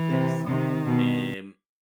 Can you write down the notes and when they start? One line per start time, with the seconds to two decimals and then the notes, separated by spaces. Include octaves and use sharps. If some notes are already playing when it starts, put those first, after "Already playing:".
Already playing: E3
0.10 C3
0.48 C3 D#3
0.85 B2